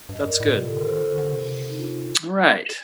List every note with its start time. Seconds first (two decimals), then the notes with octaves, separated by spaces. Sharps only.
0.09 G2 D#5
0.24 A#4 D5
0.40 A2
0.45 F4
0.56 C3 G4
0.65 A4
0.71 D3
0.76 A#4
0.86 D#3 A4 C5
1.02 D3
1.18 D3
1.33 C3
1.70 D#4
1.79 D4 F4